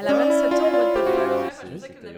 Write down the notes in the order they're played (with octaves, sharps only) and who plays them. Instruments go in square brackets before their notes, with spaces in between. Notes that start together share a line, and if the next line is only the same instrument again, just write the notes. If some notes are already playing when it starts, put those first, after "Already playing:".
[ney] C#5
[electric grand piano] C#4 [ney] D5
[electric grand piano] E4
[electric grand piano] F4 [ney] D5
[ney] D#5
[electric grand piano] F4 [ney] D5
[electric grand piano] G4 [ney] C5
[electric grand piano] F#4
G4
[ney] C5